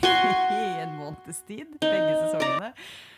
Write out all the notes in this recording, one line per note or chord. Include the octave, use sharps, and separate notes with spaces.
F#4 G#5 C6
D#4
D5 A#5